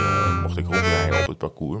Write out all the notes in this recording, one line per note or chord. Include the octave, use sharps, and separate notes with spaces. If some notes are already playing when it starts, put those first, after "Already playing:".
Already playing: G2 G3
F2
A#3
A3
A#3 C#4